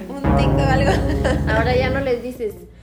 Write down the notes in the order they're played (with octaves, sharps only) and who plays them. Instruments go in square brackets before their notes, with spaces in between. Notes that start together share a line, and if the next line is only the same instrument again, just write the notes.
[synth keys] A#1 D#2 G#2 C#3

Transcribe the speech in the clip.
¿Un tico o algo? Ahora ya no les dices,